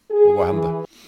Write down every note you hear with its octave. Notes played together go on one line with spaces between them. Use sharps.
G#4
E3